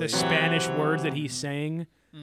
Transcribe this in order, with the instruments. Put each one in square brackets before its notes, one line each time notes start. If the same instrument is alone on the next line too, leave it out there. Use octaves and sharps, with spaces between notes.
[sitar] C3 E3 F#3